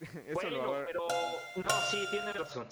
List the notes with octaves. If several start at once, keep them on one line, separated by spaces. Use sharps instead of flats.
F5
F5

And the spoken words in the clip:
bueno, pero no, sí, tiene razón.